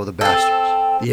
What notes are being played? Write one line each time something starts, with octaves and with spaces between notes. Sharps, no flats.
C4 A4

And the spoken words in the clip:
of the Bastards, the